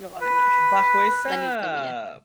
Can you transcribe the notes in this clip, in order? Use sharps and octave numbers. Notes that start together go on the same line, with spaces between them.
B4